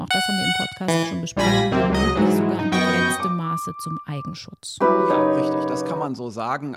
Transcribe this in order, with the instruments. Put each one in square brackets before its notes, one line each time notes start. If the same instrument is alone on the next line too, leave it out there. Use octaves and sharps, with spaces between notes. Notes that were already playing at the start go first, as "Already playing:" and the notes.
[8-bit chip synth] F#5
E3
[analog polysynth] A#1 G3 F4 G#5 B5 A#6
D#2 C3 A#3 C4
C#2 F#3 D#5
G#2 E3 F#3
D#4
F#2 B3 D#5 G5 C#6 A#6
[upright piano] D6
[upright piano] F#3 G3 E4 [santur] G4 B4
[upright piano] F#1 C#5 [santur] D#4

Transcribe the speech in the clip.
Auch das haben wir im Podcast schon besprochen, womöglich sogar in begrenztem Maße zum Eigenschutz. Ja, richtig. Das kann man so sagen.